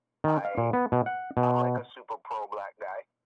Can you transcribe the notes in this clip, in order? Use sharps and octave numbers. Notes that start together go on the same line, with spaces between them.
D#3
F5
A#2
B3
B2
F#5
B2